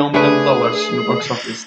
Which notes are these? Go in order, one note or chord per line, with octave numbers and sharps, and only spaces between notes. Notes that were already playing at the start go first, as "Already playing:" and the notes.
A3 D4 G4 G#4 B4 C#5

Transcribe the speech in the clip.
a um milhão de dólares no box office.